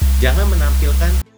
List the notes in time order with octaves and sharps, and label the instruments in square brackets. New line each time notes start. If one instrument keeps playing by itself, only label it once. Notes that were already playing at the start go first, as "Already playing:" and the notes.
[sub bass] C2